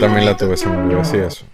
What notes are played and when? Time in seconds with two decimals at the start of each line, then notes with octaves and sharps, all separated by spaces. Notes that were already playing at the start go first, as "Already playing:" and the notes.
0.04 F#4
0.61 E4
0.76 C#4
0.90 E3
1.05 D3